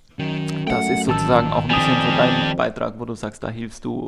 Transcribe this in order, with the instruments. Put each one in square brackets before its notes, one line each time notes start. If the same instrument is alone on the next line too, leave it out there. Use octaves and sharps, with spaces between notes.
[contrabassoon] F#2 [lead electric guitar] D#3
[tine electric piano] A3 [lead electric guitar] F#5 G5
[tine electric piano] A1 A5 E6 [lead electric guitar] D#3
[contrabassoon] F2 [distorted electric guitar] G3 D4 [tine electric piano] G#5 D#6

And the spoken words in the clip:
das ist sozusagen auch ein bisschen so dein Beitrag, wo du sagst, da hilfst du